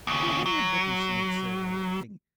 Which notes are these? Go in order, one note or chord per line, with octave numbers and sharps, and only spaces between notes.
D#2 C#3
F#3